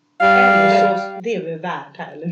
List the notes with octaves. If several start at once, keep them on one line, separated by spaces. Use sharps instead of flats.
G3 F5